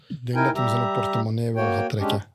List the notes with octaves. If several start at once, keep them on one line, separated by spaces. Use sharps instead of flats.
D#4 E4 A#4 G5 G#5
G3 G4 E5 A#5
A#3 F#4 C#5 G5
G#3 C#4 D4 G4